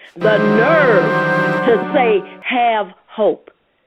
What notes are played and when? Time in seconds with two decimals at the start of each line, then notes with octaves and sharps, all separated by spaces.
0.21 D#3 E3 F#3 G3 D4 C5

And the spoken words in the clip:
the nerve to say, have hope.